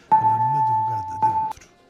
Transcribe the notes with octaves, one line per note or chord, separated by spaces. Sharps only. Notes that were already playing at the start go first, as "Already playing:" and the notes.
A5
A5